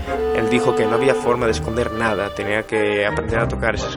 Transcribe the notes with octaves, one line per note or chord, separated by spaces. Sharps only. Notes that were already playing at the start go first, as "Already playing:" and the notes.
B3 A4
D5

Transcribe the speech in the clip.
Él dijo que no había forma de esconder nada, tenía que aprender a tocar esas